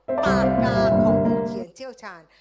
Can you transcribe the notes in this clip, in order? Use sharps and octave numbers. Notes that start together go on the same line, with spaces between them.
C4 E5
D5
C2
C4 F5
A#2
E5
C2
G1
A#3
A#3